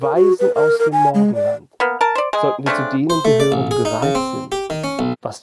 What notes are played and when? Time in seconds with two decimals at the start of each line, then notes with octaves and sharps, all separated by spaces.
0.01 A#4
0.15 F#4
0.39 B4
0.55 A#4
0.79 A#4
0.93 G#5
1.15 G#3
1.35 D5
1.80 A#3 B3
2.01 A#4 A5
2.15 C5 D5
2.33 G#3 G#4
2.66 C#3 A3 C4 D4
3.10 C5
3.25 A3
3.40 D5
3.52 A1
3.71 G#4
3.85 D#4
4.03 C#3
4.15 C4
4.52 G4
4.70 D#3
4.84 C#4
4.99 B1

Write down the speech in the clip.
Weisen aus dem Morgenland sollten wir zu denen gehören, die bereit sind, was